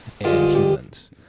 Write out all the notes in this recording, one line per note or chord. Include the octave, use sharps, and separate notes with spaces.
G2 D3 G#3 F4
G4